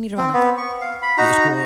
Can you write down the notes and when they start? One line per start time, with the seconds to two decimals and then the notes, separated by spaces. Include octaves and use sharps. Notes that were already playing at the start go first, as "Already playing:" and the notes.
0.18 C4
0.33 B3
0.58 C#6
0.81 F5
1.02 B5
1.18 D#4 F#4 A#5